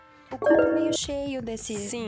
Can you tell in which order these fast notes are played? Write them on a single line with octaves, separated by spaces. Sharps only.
G#4 D5 E4 D#5 B4